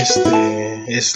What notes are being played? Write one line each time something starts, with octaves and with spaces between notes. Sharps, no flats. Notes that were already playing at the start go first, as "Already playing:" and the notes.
Already playing: F#5
B4
F#4
E4
A5